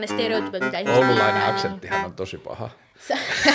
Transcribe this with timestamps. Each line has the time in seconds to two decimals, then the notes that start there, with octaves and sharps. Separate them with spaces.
0.09 G#2
0.32 F2
0.40 G2
0.61 C3
0.86 C#3
1.01 G3
1.16 G3
1.91 G3